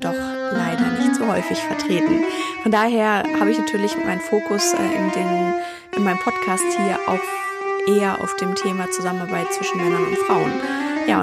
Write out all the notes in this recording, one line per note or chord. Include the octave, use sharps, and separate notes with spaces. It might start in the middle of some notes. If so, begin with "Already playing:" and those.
Already playing: C4
A#3
A#3
B3
C#4
D#4
D#4
E4
D#4
D4
D#4
E4
F#4
F#4
D#4
E4
F4
E4
D#4
F4
F4
F#4
F4
F4
G4
F#4
G4
G4
F#4
F#4
F#4
G4
F#4
F4
G4
F#4
G4
F#4
C4
C#4
D4
D#4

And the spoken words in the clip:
doch leider nicht so häufig vertreten. Von daher habe ich natürlich meinen Fokus äh, in den in meinem Podcast hier auch eher auf dem Thema Zusammenarbeit zwischen Männern und Frauen. Ja,